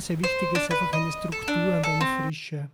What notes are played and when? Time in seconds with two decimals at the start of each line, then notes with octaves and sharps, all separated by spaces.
0.23 C5
0.55 D4
0.71 B4
0.93 D#5
1.32 A4
1.48 D4
1.83 A4
2.01 C4